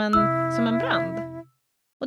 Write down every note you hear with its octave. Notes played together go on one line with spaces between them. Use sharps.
F2 C3 E4 E6